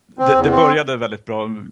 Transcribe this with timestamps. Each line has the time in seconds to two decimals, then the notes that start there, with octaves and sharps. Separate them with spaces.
0.19 C4
0.35 E2
0.51 C4